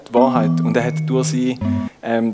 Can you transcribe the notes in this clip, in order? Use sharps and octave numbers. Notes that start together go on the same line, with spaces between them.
B3 D6
E3
D#3 C#7
G2 G#3 B3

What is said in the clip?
die Wahrheit. Und er hat durch sie ähm,